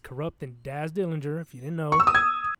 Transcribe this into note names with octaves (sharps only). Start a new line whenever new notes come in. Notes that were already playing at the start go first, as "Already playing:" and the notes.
C#6
E6
D#6
G#6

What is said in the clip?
Kurupt and Daz Dillinger, if you didn't know.